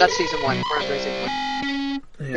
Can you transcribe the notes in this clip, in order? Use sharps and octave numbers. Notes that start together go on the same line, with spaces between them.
A#4 B4
B2 F#3
B5 C6
G3 C5
C4 G#5
C#4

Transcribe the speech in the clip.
That's season one. We're not doing season one. yeah.